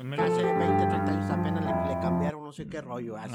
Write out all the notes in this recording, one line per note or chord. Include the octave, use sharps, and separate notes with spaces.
F3 A4
G4
G2
G4
G2
F3
F2 E4
F3